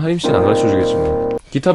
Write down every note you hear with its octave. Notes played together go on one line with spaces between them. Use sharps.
A#2 G3 C4 D#4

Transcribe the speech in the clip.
하림 씨는 안 가르쳐 주겠지만 기타